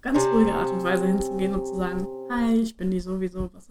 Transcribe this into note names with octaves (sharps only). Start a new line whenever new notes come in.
C3 C4 C#4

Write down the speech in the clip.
ganz ruhige Art und Weise hinzugehen und zu sagen, hi, ich bin die sowieso, was